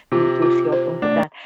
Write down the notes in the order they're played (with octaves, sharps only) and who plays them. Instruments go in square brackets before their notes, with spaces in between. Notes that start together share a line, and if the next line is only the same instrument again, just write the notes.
[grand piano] C3 [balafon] F4
[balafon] F4
C5
[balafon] A3 [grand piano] D4